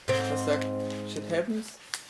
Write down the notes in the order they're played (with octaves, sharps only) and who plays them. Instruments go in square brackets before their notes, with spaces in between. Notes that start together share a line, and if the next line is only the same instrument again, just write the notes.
[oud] G#2 C4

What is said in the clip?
Hast gesagt, shit happens.